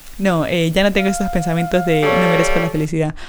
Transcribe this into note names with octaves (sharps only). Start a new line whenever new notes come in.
F5
G3 A4 C#5